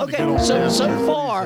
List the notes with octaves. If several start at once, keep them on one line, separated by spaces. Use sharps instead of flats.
A#3 E4
A#3 F4
F3 G4
G#3
C4 A#4